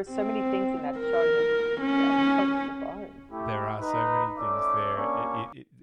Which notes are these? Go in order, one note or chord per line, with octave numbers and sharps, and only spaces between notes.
C4
A#4
C#4
A3 E4 G4
D#4 B4
A3 C#4 D5 E5 D6
G3 A#3 C#4 D4 D5 C#6